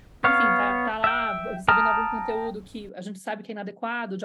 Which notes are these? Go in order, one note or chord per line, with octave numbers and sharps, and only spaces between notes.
B3 C#5 F5
E5 G5
G5 A5 A#5 D#6 F6